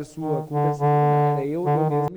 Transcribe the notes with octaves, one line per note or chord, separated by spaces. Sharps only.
D#3
D3
D3
D3
D#3
D3